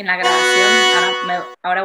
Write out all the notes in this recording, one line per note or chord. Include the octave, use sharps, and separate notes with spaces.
B3 F#4